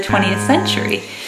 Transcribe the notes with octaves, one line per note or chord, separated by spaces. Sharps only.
G#2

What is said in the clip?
20th century,